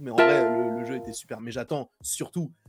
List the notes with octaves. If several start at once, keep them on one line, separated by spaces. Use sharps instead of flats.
F4 A#4 E5 A5